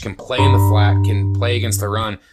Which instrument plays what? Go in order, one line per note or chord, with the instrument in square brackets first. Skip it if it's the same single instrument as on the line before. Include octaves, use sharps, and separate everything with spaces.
[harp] G2 A#5 B5